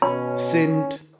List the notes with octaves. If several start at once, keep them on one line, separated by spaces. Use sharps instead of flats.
B2 C#4 B5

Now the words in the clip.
sind